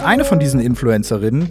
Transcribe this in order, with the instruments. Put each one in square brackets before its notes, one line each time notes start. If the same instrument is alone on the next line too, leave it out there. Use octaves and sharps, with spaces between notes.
[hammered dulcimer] C#4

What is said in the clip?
eine von diesen Influencerinnen,